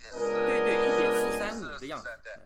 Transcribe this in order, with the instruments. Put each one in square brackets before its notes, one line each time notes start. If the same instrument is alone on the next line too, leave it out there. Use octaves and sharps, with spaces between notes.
[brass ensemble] C#2 B3 D4 A#4 D#5 G#5